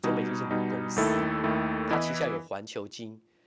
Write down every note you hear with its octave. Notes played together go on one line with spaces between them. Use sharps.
B2 G3 D#4
B2 G3 D#4
D#2 D#3 A3 E4 A4
D#2 D#3 A3 E4 A4
E3 B3 E4 B4 D#5